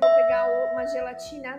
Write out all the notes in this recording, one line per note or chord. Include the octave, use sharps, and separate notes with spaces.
E5